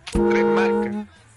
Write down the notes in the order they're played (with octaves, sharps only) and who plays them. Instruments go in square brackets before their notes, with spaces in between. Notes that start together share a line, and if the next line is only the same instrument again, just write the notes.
[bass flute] G#3 [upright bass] F4 [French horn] A#4